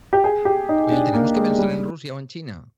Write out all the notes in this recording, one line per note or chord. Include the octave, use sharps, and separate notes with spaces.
G4
G#4
G4
D#4
D4
A#3
G#3
G3